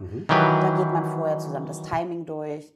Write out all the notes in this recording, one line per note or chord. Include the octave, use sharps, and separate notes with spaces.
D#3 E3 F#3 G4 B4